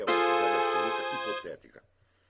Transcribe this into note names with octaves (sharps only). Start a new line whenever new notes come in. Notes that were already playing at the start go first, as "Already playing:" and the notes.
F4 G#4 A4 C5 F5 G#5 D#6 G#6